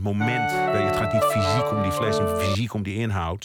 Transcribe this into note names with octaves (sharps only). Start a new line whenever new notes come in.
D3 F#5
F#3
E5
D3
D3 E5
D5
E5
D3
D5
D3
C5
A3 D5
F#3